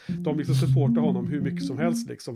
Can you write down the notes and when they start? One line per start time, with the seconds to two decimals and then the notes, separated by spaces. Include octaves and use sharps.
0.09 F3
0.28 C4
0.47 C3
0.66 C3
0.85 A#3
1.03 F#3
1.23 F3
1.41 F3
1.60 C#4
1.79 A#3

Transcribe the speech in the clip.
De liksom supportar honom hur mycket som helst liksom.